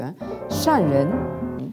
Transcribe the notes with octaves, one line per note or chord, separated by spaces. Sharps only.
B1 B2 G4 D5
A4
C5
G1 G2 E3 D5
C5
A1 G2 F3 D5
C5
E1 E2 C3
B2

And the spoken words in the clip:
Hein. Shanren,